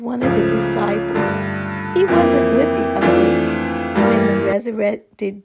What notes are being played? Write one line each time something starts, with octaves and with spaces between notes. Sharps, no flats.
C#2 C#3 F3 A3
G2 D3 A3 D4
F2 E3 A#3 E4
F2 E3 A3 D4 F4
G2 E3 G3 A#3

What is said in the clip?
one of the disciples. He wasn't with the others when the resurrected